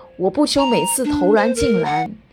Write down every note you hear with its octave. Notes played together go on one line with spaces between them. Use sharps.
A#5
D4
C5
A#4
F#5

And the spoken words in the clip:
我不求每次投篮进篮，